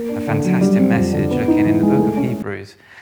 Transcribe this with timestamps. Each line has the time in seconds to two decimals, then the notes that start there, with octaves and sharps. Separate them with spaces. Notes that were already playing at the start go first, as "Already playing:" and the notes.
Already playing: A#3
0.09 D4
0.27 D3
0.44 F#3
0.61 G3
0.79 C4
0.96 F2
1.13 D3
1.31 B3
1.48 D#4
1.66 E3
1.83 G#3
1.99 A3
2.17 C#4